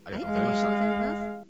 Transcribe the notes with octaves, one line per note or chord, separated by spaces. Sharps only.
G#3 F5